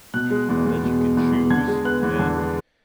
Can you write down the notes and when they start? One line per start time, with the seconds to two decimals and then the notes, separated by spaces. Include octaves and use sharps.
0.14 B2 F#6
0.31 G#3
0.49 E2
0.65 E2
0.83 B2
0.99 G#3
1.17 E2
1.33 E2
1.50 D3 G#6
1.68 G#3
1.85 B3 F#6
2.03 E2
2.19 D3
2.36 G#3